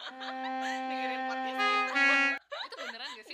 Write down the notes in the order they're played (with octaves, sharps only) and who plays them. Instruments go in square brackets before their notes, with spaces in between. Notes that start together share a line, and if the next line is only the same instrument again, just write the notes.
[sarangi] C4
[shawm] G#4
C#4